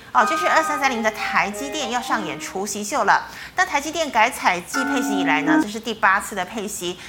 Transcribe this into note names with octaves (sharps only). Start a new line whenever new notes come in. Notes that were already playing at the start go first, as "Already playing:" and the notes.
G4 D#6 G6
G#4 G#5
G5
G#4 D#5
G5 C6
D#4
C#4 A4 F5 F#5
D#4